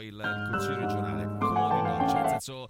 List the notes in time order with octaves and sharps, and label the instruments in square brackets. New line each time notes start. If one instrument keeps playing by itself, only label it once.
[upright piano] G#2 F6 G6
G3 E6 F#6
G#2
G#2
A3 C6 D6
F#5 G#5
E3 G5 A5
F5 G5
C#4 G5
F#5
F5
E5 F#5